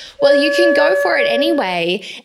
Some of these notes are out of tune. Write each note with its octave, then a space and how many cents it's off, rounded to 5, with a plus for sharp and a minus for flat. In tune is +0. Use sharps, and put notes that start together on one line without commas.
C#5 +45